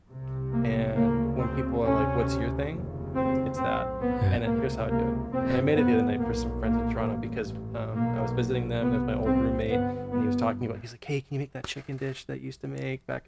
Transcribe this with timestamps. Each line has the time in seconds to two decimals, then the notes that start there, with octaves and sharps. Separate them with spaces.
0.09 C2 C3
0.52 A#3
0.95 D2 C#3 A#3
1.39 C4
1.83 D2 C3 C#4
2.71 F1 D#2 C#3
3.15 C4
3.58 B1 A2 C4
4.02 B3
4.45 C#2 C3 A#3
4.89 A#3
5.33 G1 F2 C3 C4
5.76 B3
6.19 B1 A#2 A#3
6.63 A#3
7.08 A1 G2
7.94 B1 B2 A#3
8.81 C2 C3 B3
9.25 C4
9.68 G1 G2 B3
10.13 B3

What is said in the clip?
And when people are like, "What's your thing?" It's that. Yeah. And it, here's how I do it. And I made it the other night for some friends in Toronto because um, I was visiting them. There was my old roommate, and he was talking about. He's like, "Hey, can you make that chicken dish that you used to make back